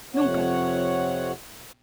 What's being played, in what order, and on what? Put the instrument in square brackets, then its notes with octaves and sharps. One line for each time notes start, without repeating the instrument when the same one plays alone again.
[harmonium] F2 C3 C#5 F#5